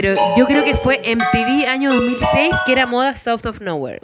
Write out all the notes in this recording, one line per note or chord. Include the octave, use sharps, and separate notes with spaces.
C#5 D5 G#5 A#5 B5
A4 A#4 C#5 G5
F#5 C#6 D#6 G6 A6 B6
B4 C#6 D#6 B6 E7 F7
D#5 E5 F#5 A5 B5 D6
C#6 F#6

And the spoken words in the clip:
Pero yo creo que fue MTV año 2006, que era moda South of Nowhere.